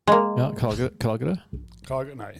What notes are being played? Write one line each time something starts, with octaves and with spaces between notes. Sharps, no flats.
G#3 A#3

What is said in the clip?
ja Kragerø? Kragerø? Krage, nei.